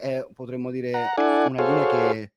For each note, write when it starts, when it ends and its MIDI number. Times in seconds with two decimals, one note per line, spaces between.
0.94 1.16 78
0.94 1.16 82
1.18 1.48 62
1.18 1.48 64
1.18 1.48 69
1.18 1.48 74
1.18 1.48 78
1.18 1.48 80
1.58 2.12 66
1.58 2.12 68
1.58 2.12 69
1.58 2.12 72
1.58 2.12 73
1.58 2.12 77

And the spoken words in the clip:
è, potremmo dire, una linea che